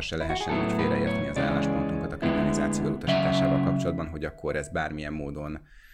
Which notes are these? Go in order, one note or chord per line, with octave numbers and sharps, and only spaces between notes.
E4
F#4
G#4
A2 F#3 B3 E4 A4
B4
C#5
C#2 C#3 E3 G#3 C#4 D5
D2 D3 G#3 B3 E4
C#3 F#3 C#4 E5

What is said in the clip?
se lehessen úgy félreérteni az álláspontunkat a kriminalizációval utasításával kapcsolatban, hogy akkor ez bármilyen módon